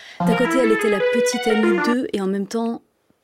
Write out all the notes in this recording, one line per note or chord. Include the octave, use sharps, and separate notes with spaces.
F3
A#4
E4
A4
G#4
B4
F#5
A#4
F4
D4